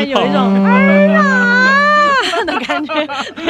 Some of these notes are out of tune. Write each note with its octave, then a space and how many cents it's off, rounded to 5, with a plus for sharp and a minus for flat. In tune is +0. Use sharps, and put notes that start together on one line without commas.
G3 -5